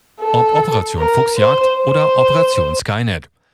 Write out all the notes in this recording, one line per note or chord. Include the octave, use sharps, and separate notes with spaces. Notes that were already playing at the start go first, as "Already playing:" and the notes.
A4
A#4
C5
C5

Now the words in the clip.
Ob Operation Fuchsjagd oder Operation Skynet.